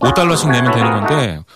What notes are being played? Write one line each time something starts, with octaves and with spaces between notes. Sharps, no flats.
C#4 F4 F#4 G#4
D#2 G#2 B2
C3 A3 F#4 G#5
C#4 E4 F#4 A4 B4 C#5
B3 C4 F4 F#4 G#4 A#4
A3 D#4 F#4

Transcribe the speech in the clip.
5달러씩 내면 되는 건데